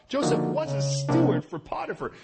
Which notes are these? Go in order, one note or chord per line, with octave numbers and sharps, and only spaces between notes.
D3 F3 A#3 D#4 F#4
C#3
C3 F3 A#3 D4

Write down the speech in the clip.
Joseph was a steward for Potiphar.